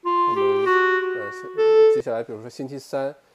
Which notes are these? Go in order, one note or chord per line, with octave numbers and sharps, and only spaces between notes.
F4
G4
F#4
A4